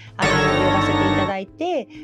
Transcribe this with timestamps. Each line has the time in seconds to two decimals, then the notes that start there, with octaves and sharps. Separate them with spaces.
0.22 G1 D3 D#3 A4 C#5 A#6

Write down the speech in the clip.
あの呼ばせていただいて